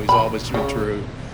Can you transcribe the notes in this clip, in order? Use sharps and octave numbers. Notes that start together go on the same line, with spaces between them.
B5
C#3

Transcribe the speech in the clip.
He's always been true.